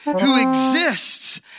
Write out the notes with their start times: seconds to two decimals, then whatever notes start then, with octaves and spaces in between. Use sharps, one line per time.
0.07 D4
0.13 F#3
0.20 G3
0.27 C4